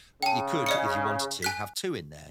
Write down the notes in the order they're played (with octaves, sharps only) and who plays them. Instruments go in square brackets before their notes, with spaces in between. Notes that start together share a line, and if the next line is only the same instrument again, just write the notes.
[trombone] C#3 [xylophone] G5 A5
[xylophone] D5 D#5 C#7
G#5 F#6 B6